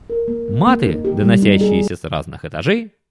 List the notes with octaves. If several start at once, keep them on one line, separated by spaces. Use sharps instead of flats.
A#4
A#3
A#3
A#3
D#4
G4
G3
D#4
G#4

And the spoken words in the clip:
Маты, доносящиеся с разных этажей,